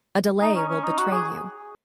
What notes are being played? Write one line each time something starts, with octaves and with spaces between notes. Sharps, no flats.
D#4
C#4
C#4
D#4
F#4
G#4